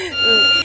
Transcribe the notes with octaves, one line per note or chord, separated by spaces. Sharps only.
F6